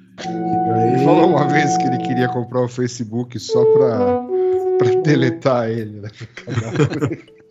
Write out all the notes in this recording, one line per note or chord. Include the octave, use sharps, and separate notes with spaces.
B1 A2 F3 F4 F#5
A4
B3
F#4
F#4
E3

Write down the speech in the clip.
E daí, Ele falou uma vez que ele queria comprar o Facebook só para para deletar ele, né?